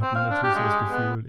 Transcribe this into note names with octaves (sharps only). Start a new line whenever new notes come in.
C4
F5
D4
G4
G#3
B3